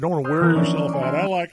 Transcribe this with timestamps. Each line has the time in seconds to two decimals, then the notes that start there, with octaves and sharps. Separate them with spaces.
0.24 C5 C6 D#6 F6 G6
0.40 E3 B3 F#4 A#4
0.55 E3 F3 A#3 C#4 D4 E4
0.89 G#5 D6
1.02 F#4 E5 C6 F6 G#6 D7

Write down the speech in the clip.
don't want to wear yourself out. I like